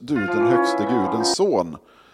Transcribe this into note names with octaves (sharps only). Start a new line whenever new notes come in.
F4
F3
E3
C#4
E5
B3
F3
D#4